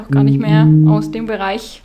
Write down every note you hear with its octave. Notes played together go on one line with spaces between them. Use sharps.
C#3
D#3